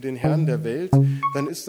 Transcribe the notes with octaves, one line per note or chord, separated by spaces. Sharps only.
D#3
C#3
C#6